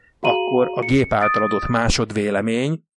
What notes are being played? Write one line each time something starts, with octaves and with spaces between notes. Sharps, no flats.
F#4 G#4 F5 A#5 D#7 F#7
C#7
D#6 A6 D7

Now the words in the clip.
akkor a gép által adott másodvélemény